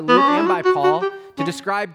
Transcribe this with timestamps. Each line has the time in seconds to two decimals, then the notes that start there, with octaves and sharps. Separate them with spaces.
0.09 B3
0.18 C#4
0.28 D4
0.38 E4
0.46 F#4
0.65 F#4
0.84 F#4
1.02 G4
1.39 C#4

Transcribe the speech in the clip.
Luke and by Paul, to describe